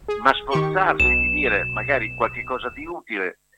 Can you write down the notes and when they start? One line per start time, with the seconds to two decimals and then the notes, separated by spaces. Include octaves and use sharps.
0.08 G#4
0.51 D#3 G4 C#6
1.00 B1 B2 E7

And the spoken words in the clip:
ma sforzarsi di dire magari qualche cosa di utile